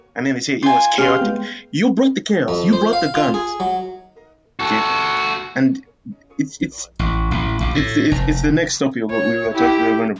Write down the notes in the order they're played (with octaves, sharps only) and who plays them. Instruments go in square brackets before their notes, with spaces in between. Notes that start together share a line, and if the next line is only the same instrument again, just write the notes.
[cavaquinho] F4 G#5
[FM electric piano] C#4 G4 G#4 [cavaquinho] F5 C6
[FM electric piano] G#3 B3 G5
[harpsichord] F2
C5
F5
F4
G#4
F#3
[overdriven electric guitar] F#4 A4
[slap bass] A1
A1
A#1
A2
F1
[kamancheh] C#5
E4 G4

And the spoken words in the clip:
and then they say it was chaotic. You brought the chaos. You brought the guns. Okay, and it's it's it's it's, it's the next topic we were we were, talk, we were going to